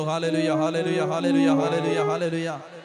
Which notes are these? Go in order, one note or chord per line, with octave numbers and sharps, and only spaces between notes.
D#4
F#3
C#4
D3
G#4